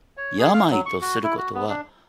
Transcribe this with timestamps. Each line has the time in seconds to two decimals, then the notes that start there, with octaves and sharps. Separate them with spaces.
0.17 C#5
0.39 G#4
0.53 F5
0.71 F#3
0.86 C#6
1.01 F#4
1.24 E4
1.38 F#4
1.55 B3
1.68 D4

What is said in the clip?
病とすることは、